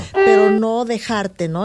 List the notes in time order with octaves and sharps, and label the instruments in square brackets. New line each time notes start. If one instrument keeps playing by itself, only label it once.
[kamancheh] G4